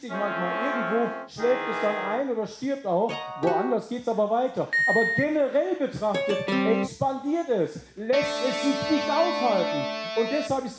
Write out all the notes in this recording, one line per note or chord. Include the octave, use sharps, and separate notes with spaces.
F3 A3 C4 C#4
D#3 E3 G#4
C#5 D#5 F#5 A#5
F#4 G4
A#6
C#5
D5 A5
G3 C4 D5
A3 D4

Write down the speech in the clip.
sich manchmal. Irgendwo schläft es dann ein oder stirbt auch. Woanders geht es aber weiter. Aber generell betrachtet expandiert es, lässt es sich nicht aufhalten. Und deshalb ist